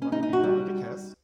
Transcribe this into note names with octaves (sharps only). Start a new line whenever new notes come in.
C#4
D#4
D#4
F#4
G3